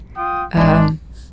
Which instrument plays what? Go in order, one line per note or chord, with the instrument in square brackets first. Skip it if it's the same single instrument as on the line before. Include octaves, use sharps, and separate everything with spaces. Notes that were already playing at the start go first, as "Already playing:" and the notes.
[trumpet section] F4 G5 D#6
[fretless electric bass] D1 G#1 [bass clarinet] G#3 [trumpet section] D4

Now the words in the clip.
Um,